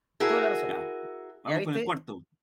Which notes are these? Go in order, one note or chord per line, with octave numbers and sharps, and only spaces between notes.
E4 F#4 G#4 A#4